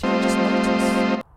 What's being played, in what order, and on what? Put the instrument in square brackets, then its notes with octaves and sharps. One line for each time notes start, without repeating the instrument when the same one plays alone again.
[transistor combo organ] G3 A3 C4 F4 C5 D#5